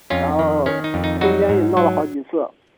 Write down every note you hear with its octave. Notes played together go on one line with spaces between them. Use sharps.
F2 C#4 F4
D#3
D#3 C#4
D#4
F2
D#4
F#3 D#4 F#4
G#2
F#3